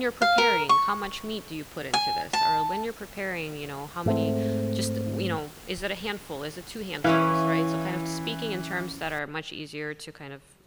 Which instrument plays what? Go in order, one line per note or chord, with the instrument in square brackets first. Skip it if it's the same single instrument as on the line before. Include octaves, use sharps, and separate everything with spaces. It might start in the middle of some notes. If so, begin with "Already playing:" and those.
[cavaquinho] F5
A#4
C#6
G#5
A5
[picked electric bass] G#2 A3 C4
[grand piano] E3 [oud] C#4 E4 F5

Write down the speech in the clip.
you're preparing, how much meat do you put into this? Or when you're preparing, you know, how many, just, you know, is it a handful? Is it two handfuls, right? So kind of speaking in terms that are much easier to kind of